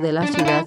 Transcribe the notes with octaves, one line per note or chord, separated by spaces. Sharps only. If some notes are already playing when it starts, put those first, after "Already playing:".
Already playing: D#3
D4
D4
C#3
D3 E4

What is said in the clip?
de la ciudad